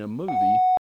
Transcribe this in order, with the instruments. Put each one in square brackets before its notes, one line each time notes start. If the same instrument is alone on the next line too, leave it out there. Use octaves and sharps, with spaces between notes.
[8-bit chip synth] F#5